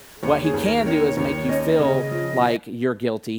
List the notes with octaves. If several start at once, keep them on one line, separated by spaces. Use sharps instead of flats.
D#2 C#5
G#4
D#2
G#4
A#4
D#3 C#5
D#2 C#5
C#4 D#5
C#3
F3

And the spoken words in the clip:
What he can do is make you feel like you're guilty.